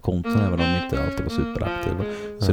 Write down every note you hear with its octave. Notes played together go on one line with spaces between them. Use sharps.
A#3
C4
C#4
A#3
F3
G#3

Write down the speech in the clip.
konton även om de inte alltid var superaktiva. Så Ja.